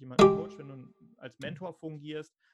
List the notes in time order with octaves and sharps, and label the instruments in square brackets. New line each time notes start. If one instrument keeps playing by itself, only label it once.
[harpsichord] G#3 G4